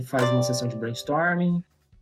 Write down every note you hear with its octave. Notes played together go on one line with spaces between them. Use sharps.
C3 C4 D5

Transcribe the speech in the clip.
Faz uma sessão de brainstorming.